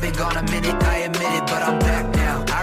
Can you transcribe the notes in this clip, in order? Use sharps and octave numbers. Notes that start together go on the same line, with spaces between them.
D#4 B4
G#3 D4
D4 F4 F#4 C#5 E5 A5
D2 F#5 A#5 C#6 D6
A3 F#4 A#4 B4 E5 G5
B4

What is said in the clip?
been gone a minute, I admit it, but I'm back now. I